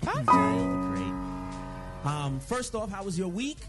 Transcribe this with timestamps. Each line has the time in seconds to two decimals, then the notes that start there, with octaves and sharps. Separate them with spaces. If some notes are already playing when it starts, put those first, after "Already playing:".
0.28 F#2 B5 D#6